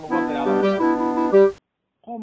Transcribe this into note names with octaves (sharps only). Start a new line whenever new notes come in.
B2 B3 D4 E4
G3 G4
G3 G4
B2 B3 D4 E4
E4
E4
G3 G4